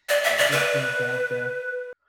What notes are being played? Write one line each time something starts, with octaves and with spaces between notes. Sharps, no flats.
D5
E5
D5
B4